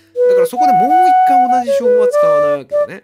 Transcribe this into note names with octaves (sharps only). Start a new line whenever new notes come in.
B4
F#5
F#5
F#5
C#5
B4
D5
D5